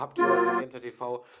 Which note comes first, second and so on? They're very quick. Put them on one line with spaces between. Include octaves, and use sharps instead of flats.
F4 A#3 F#3